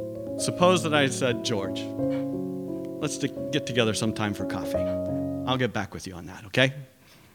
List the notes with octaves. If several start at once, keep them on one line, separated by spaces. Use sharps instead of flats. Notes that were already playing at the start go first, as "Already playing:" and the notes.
Already playing: A2 F#3 E4 C5
C#5
C#4
D#5
A2
F#3
E4
C#4
C#3 C5
F#3
E4
C#4
C#3 C#5
F#3
E4
C#4
C#5
F#2 D#5
C#3